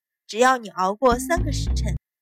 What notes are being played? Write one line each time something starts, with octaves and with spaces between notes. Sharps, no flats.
C4
A1 D#3
B1 D#3